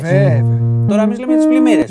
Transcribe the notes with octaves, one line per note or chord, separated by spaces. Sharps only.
C#3
A#2
A#2
G#3
D#4